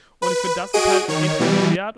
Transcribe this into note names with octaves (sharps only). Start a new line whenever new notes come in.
B4
F#4 G#4 D#5 D7 D#7
D#3 C#5
B2 E3 G3